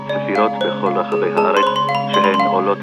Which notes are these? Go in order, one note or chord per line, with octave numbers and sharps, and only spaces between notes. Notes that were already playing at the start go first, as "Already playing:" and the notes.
D5
F5
C5
F5
G#4
G#4 A5
C6
C5 B5
C6
F5
B5
D5 C6
B5
C6
F5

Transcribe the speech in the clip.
צפירות בכל רחבי הארץ, שהן עולות